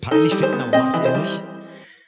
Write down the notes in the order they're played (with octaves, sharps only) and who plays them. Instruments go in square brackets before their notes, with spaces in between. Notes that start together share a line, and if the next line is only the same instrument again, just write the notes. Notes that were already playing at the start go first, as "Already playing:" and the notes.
[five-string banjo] D#4 A4
G3
C5
B3
C4 D#5
E3
C5
G3